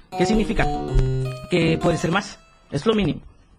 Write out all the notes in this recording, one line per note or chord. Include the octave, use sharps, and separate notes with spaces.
F#3
D#3
D3
D2
C3
D#5
D#2
F4
E5